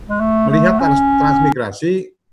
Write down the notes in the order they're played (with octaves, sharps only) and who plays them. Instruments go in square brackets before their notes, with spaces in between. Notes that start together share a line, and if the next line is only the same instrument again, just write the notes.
[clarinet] G#3
A3
A3
C#4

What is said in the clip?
melihat trans transmigrasi